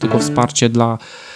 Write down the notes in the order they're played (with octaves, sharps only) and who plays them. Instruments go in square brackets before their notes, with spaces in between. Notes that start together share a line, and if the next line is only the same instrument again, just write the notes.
[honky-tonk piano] A2
A3
D3